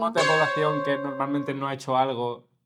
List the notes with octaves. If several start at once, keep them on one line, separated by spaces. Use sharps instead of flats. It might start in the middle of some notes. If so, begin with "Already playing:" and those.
C5 C#5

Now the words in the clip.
montón de población que normalmente no ha hecho algo,